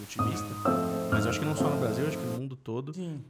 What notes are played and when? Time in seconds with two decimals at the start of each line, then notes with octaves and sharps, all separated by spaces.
0.19 G#2 D#6
0.65 F3 A3 C4 E6
1.12 G#2 F6
1.58 F3 A3 C4